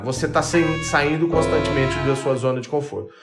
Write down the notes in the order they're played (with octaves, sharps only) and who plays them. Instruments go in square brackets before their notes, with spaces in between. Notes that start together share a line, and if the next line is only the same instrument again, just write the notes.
[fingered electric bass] D1 A#2 D4
[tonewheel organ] C5 G5 B5 [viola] C#5
[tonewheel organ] G5
[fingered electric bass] A#1 G2 [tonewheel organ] C4 A4 C#5 [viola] E4 F4
[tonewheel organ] G#5 G6